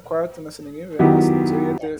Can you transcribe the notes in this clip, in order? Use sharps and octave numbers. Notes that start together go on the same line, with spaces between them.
D#3 F#3 B3 E4 G4